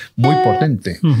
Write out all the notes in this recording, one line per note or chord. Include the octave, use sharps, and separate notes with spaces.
F#4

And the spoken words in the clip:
muy potente.